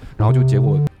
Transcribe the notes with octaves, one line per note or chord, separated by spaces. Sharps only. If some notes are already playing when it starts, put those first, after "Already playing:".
A2
C3
D3